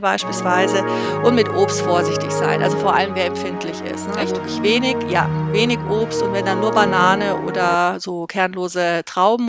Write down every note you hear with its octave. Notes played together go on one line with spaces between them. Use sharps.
A#2 F#3 D#4 G#4 C#5
A#4
G#2 D#3 F#3 G#4 C#5
G#4 C#5
G#2 D#3 G#3 C#4 G#4 C#5
A#4
F#2 F#3 C#4 G#4
F#2 F#3 D#4
A#4
F#2 D#3 A#3 D#4 A#4
D#2 D#3 F#3 A#4
A#2 A#3 D#4 A#4
G#4 C#5
D#2 D#3 F#3 C#4 A#4
A#4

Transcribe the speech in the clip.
beispielsweise und mit Obst vorsichtig sein. Also vor allem wer empfindlich ist. Ne? Also wirklich wenig, ja, wenig Obst und wenn dann nur Banane oder so kernlose Trauben